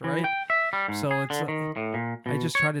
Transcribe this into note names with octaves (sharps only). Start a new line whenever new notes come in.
E3
G5
E5
G3
G#2
G#4
D3
D#3
A2
A#2
B2
C#5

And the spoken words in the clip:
right? So it's uh, i just try to